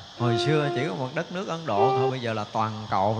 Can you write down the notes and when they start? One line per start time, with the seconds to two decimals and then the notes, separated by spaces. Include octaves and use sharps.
0.20 F4
1.77 G4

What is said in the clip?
Hồi xưa chỉ có một đất nước ấn độ thôi, bây giờ là toàn cầu